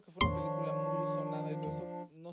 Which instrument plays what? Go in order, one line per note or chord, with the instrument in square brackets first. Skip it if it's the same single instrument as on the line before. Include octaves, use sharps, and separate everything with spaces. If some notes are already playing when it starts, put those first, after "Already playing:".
[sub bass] D#3 [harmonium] F3 D4 [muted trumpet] C#5 [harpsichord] C6